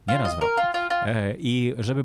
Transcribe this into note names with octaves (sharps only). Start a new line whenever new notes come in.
F4
D#5
A#4
F4
F4
F4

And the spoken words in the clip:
nie raz w roku. E, I żeby